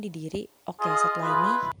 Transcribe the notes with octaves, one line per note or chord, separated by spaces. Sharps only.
F4 G#4 D#5
E4 F4 B4